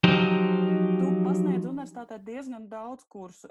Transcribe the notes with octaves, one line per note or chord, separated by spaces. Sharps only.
F3 F#3 D#4 G4